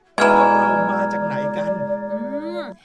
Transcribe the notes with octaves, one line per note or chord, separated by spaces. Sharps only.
B2 E3 G#3 D5 A#5 F6 G#6